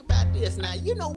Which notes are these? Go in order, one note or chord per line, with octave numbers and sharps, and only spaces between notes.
F2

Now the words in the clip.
about this now? You know